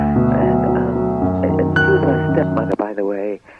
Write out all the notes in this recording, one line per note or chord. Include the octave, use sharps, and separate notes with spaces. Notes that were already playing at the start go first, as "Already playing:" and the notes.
Already playing: D2
B2
F#3
F#3
F#3
F#2
D#3
D#3 F#6
D#3
F#2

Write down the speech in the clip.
and um, and she was my stepmother, by the way,